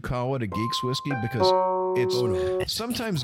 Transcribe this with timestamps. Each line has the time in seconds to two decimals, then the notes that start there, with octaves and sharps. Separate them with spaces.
0.52 C6
1.10 G5
1.40 F#3